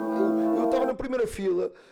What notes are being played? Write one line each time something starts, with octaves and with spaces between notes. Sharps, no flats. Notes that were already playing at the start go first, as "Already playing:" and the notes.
Already playing: A2 E3 A3 G5
F5
A#2 A3 E4 A5
G5